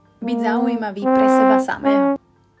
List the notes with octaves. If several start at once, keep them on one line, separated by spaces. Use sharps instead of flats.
A#3
C4
C#4